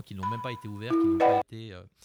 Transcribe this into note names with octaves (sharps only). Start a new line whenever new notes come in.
B5
E4
B4 D5 D#5 F#5 G5 B5